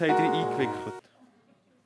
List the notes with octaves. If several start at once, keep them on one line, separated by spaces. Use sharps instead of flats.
G#3 F#4 A#4
G#3
A#2
G#2